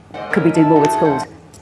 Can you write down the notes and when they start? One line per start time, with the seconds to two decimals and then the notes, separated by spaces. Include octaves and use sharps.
0.14 G#2 C5 D5 D#5 F#5
0.30 A#2 C#4 D#4 A#4 B4
0.54 E5 A5 B5
0.76 D#4 F#4 A4
0.93 G#4 A4
1.05 G#2 F#5 G6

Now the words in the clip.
could we do more with schools?